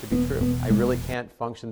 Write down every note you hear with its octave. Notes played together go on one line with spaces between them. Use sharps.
E1 B3
B2 B3
E1 G#3